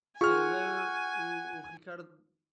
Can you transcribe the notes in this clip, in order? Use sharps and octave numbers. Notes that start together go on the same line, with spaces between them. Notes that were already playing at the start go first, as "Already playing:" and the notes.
F4 G#4 F#5 G#5 C#6 F6